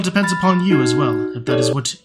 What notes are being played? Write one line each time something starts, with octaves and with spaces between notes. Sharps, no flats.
B5 F6 A6
D#4 F#4 F6 G#6
D#4 G4 A4 C#5 D5